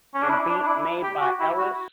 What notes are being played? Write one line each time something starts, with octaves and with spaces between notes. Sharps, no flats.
C#4
D4
E4
D4
D4
E4
G4
F#4
E4
F#4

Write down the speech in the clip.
and beat made by Ellis.